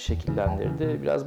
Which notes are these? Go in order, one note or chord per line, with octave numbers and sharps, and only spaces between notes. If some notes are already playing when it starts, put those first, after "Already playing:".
E2
C#3 E3
E2
C#3 E3
B2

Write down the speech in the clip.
şekillendirdi biraz